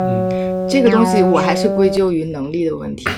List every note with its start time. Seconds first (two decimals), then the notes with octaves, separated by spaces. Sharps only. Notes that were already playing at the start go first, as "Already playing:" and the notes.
Already playing: F#3
0.86 G3
0.98 F#3
1.64 G3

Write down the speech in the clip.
嗯这个东西我还是归咎于能力的问题。